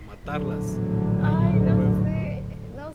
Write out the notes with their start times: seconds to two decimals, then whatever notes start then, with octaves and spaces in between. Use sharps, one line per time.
0.24 A#1 E2 A2 D3 F#3